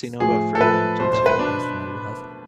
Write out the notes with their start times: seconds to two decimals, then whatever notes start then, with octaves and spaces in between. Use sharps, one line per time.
0.20 A2 F3 G#4
0.55 A4
0.60 A2 F3 B4
1.00 B2 C5
1.13 C5
1.26 B4
1.38 B2 D4